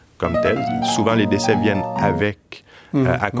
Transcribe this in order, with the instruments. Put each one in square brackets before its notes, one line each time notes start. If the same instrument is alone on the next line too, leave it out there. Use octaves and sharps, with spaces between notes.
[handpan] A#2 F#3 A#3 D#4 [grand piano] E5
[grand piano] D#5
E5
F5
[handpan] A#2 F#3 A#3 D#4 [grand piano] F#5
[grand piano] G5
G#5
[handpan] A#2 F#3 A#3 D#4 [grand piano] B5
[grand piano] G5
[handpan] A#2 F#3 A#3 D#4 [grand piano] G#5
[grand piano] A5
[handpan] D#3 G#3 B3 [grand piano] A#5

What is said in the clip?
comme tel. Souvent, les décès viennent avec euh, à mhm.